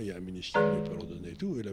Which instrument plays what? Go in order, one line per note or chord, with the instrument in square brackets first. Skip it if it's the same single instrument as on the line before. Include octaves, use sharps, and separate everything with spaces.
[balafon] D#3 G#3 G#4 B4 D5 A#5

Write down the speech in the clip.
Il y a un ministre qui est venu pour leur donner et tout, et la